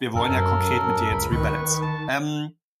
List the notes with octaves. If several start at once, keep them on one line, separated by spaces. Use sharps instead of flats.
F#2 A4 A#4
C#2 A#4 B5
D#3 B4 C#6
A5